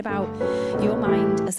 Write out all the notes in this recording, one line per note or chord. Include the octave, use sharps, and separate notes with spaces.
G2 D3 A3
A2 F#3 A3 C#4 B4
C#2 B2 A3 C#4
A2 E3 A3 E4 G4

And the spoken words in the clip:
about your mind as